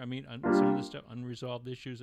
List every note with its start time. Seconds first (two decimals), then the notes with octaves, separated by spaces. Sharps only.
0.43 G3 A#3 D4 F4